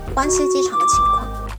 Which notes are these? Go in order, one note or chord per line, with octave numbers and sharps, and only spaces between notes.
F#4
D6